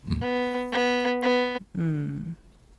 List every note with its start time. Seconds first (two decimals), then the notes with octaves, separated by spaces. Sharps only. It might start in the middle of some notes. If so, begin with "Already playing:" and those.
0.22 B3
0.72 B3
1.23 B3